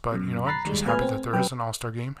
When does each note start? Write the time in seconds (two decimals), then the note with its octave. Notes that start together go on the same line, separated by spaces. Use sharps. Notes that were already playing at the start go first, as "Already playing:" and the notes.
0.12 F#2 B2
0.46 A#5 B5 F#6 A6 B6 C7
0.65 D#2 G3 G#3
0.85 B1 B2 A3 B4 G#5 F6
1.01 C4
1.33 F#2 F#3 B4 G5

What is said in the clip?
But you know what? Just happy that there is an All Star game.